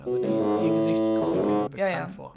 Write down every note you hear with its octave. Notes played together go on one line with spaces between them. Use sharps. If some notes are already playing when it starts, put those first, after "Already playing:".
B2
A2
G#2
A2
E2
F#2
G#2